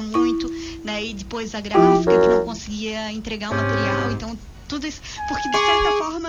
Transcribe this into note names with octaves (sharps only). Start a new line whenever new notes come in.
E4 C#6
F3 E4 F4 G4
F#2
G#2 C3 C#4
G#5
G#4 C#6 D6